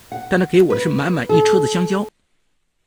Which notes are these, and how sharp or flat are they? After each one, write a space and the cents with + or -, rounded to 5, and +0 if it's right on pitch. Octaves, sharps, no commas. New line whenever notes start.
F#5 +5
B4 -15
A4 -35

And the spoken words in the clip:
但他给我的是满满一车子香蕉。